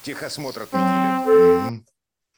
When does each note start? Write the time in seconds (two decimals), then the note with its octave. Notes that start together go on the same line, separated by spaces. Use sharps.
0.74 F#3 C4
1.26 C4 A4